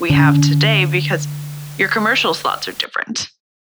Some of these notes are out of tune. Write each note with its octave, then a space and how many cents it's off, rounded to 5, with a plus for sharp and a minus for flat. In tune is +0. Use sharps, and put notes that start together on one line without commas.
D3 +0 C#4 +45